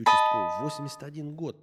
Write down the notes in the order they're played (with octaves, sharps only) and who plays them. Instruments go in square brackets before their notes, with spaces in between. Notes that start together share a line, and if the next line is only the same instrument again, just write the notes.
[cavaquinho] D#5 A5 B5